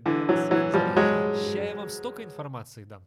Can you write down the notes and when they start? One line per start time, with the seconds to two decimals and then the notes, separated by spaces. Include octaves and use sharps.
0.06 D3 E3
0.29 E3 F#3
0.51 E3 F#3
0.74 F3 G3
0.96 F#3 G#3